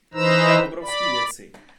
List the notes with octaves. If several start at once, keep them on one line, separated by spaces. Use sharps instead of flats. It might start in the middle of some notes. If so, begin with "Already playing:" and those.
E3 D#4 B4 C5 A#5 E6
D5 B5